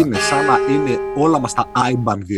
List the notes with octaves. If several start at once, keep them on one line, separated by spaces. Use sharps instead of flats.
G#3 G4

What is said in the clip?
Είναι σαν να είναι όλα μας τα IBAN